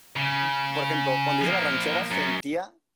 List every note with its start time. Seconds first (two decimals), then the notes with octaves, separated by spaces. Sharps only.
0.16 C#3
1.41 F3 A#3
2.10 F#2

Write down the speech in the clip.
por ejemplo, cuando hice la ranchera sentía